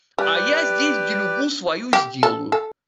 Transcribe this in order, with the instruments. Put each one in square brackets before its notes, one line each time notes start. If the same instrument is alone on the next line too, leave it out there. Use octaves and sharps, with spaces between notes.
[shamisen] G3 [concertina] G4 B4 D5 G5
[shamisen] G4
A4
A4